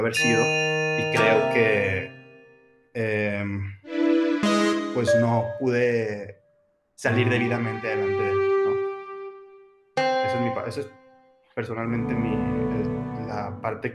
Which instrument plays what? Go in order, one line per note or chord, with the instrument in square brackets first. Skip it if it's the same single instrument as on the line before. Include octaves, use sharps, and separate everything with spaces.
[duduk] D#3 [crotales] A6 D#7 F7
[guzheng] C3 A#3 E5
[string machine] D4 E4 B4
[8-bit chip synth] G#3 D#5 [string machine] E4 C6
[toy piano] D5
[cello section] A2
G4
[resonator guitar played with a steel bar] C4
[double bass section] B1 A#2 D3 A3 B3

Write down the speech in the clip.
haber sido y creo que em, pues no pude salir debidamente adelante de él, ¿no? Esa es mi, eso es personalmente mi, la parte